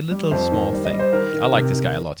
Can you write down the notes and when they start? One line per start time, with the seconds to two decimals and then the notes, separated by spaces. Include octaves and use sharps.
0.11 G3
0.31 F2 C5
0.52 D#3
0.73 G3
0.85 D#5
0.93 G3
0.99 C5
1.13 D#3 A#4
1.34 D#3
1.54 C3
1.74 D#3